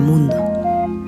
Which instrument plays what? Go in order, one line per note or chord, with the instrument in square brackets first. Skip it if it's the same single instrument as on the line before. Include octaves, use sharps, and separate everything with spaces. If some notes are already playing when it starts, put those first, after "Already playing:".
Already playing: [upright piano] A#3
[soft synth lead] D#5
F5